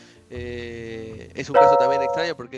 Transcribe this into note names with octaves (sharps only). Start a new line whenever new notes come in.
B4 C#5 F5 A#5 E6